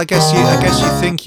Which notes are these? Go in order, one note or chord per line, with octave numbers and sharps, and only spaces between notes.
D#3 G3
B2 B3
C4
C#4
C#2
D#4
C#3 D4